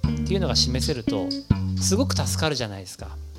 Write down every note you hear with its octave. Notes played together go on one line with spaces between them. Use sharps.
D2 A#3
C#4
F#2